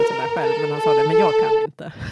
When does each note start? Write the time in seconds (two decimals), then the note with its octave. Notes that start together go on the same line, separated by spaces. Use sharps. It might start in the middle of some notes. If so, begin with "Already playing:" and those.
Already playing: A#4
0.41 A4
0.76 A4
1.12 A4